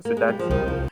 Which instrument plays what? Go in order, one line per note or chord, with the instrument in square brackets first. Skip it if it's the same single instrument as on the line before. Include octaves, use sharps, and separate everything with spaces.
[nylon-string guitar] A#3
G#3
G3
F3
[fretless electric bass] C2 [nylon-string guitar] D#3
[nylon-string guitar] F3